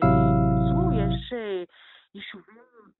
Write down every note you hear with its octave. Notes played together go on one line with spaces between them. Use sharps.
A1 C3 F#3 E4 F5 E6